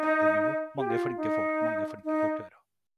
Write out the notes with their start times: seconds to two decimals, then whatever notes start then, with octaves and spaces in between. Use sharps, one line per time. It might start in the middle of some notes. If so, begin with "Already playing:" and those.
Already playing: D#4
0.78 G4
0.88 F4
1.17 D#4
2.05 D#4